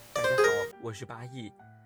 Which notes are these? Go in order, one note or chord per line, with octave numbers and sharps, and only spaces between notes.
D5
C5
G#4
A#4